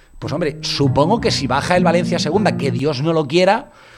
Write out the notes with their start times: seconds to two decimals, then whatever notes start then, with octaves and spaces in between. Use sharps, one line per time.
0.22 D#3
0.83 B2 D#3 C#4
1.18 B1 F#2 B2
1.74 A#1 F3 G3 A#3
2.34 A#2 F3